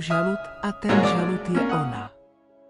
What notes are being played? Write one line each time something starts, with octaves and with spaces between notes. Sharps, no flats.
E5 D#6 F6
C2 G#2 G#3 A#3 F#4 C#5
D5 D6
A#3 C#4
F#5 D#6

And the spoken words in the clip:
žalud a ten žalud je ona.